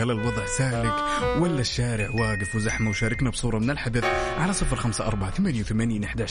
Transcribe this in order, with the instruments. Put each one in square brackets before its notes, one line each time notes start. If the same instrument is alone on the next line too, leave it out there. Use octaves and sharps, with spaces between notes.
[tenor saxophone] B4
A#2
D4
B3
F#3
[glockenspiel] D#7
A#6
C7
C7
[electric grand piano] A#2 F#4 C#5 D#5 G5 C#7